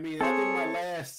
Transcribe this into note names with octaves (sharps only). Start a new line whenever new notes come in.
C4 G#4 A4 C5 C#5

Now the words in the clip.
mean, I think my last